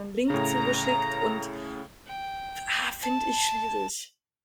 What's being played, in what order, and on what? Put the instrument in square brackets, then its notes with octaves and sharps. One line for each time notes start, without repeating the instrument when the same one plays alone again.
[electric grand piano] A2 C#3 [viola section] A#5
[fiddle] G5
A5